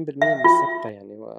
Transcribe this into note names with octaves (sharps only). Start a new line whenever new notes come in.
E5
F4